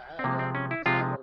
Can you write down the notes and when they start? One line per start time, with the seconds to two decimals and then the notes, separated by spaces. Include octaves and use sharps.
0.19 C4
0.24 C3 F3 G#3 A#3
0.39 C4
0.55 C#4
0.71 E4
0.86 C3 F3 G#3 F4